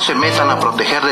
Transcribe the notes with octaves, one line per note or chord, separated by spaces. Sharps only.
A2 D5
E3